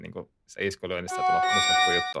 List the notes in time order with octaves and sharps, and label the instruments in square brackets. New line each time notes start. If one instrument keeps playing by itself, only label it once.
[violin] F#4 [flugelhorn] F#5
[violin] D6 A#6